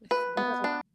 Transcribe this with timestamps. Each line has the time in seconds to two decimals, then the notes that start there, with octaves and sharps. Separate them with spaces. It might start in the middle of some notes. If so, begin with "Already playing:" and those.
0.11 B4
0.37 B3
0.64 D4